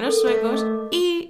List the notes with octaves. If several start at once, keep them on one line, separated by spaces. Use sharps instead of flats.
A4 A#4
A3 E5
D#5 D6 E6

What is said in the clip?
los suecos y